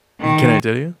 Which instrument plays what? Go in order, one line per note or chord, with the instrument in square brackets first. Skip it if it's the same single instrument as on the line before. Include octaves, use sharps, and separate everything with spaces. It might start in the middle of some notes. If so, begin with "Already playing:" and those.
[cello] D#3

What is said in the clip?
Can I tell you?